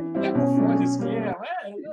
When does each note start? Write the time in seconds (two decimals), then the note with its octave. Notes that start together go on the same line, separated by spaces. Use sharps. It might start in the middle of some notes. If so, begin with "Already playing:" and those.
Already playing: E3
0.14 G3 C4 E4
0.35 B2 C#4
0.57 F#3 A3 D4
0.78 B2
0.99 G3 A#3 C#4